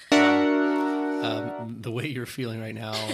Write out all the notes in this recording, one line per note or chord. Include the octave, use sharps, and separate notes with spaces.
D4 F#4 A#4 E5 F#5